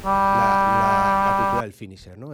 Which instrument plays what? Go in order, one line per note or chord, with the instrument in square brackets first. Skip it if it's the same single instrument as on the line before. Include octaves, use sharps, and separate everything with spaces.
[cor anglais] G3